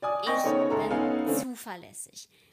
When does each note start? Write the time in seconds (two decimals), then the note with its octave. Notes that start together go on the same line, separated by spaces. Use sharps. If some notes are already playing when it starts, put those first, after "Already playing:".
0.02 D5 G#5 D#6
0.26 C4 D#5 G5 G#5 C#6 A#6
0.44 C#3 B3 D#4 A4 C#5
0.70 D2 A4 A#5
0.90 B3 C#4 D#4 A4 F5 G#5
1.26 D3 A3 C4 C#4